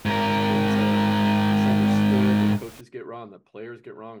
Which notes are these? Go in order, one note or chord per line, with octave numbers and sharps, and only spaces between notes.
G#2 A#4